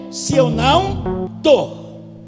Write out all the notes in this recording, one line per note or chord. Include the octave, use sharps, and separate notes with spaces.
D#3
D#2
B2
F1
F#3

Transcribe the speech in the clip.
se eu não dou.